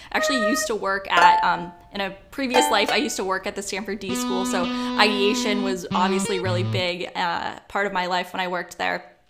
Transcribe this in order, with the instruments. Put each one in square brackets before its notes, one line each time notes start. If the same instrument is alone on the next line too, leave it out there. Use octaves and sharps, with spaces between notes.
[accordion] D#5
[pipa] F5 A5
D4 G5
F#5
[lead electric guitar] B3
B3
G3
A#4
A2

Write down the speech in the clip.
I actually used to work at, um, in a previous life, I used to work at the Stanford D School. So ideation was obviously really big uh, part of my life when I worked there.